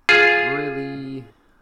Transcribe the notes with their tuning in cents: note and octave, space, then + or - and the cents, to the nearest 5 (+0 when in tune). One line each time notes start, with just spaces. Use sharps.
F4 +0 G#4 +0